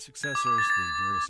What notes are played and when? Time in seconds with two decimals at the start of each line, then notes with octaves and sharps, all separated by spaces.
0.24 G#6
0.35 D6
0.47 D6
0.58 A6
0.70 A6